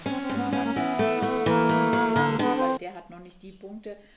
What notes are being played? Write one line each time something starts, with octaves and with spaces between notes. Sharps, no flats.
C4 C#4
C4
G#2
B3
B3 C#4
A#3
E3 B3
A3
A3
E3 A#3
A3
F#3
D3
D3 B3
C4